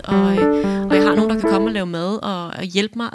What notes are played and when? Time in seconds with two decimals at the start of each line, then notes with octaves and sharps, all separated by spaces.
0.11 G3
0.37 D4 A4
0.64 G3
0.91 D4 A4
1.17 A3
1.44 E4 A4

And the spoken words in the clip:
Og, øh, og jeg har nogen, der kan komme og lave mad og, og hjælpe mig.